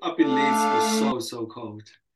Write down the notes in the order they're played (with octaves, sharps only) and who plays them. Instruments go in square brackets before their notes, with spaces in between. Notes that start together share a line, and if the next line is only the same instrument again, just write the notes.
[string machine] A3 F5 [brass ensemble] D4 A4